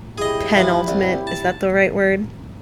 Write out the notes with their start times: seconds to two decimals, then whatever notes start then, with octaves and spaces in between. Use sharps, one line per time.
0.18 F#3 E4 G4 G#4 D#5
0.56 E3 F3
0.88 C2
1.27 A5